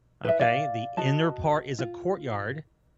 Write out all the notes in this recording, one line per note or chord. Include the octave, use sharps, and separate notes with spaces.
B4 E5
D5 F5
F#4 D#5 A5
F4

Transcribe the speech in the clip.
Okay, the inner part is a courtyard,